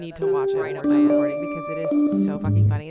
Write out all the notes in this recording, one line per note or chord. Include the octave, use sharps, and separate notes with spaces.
G4
D4
D5
D4
G3
G#2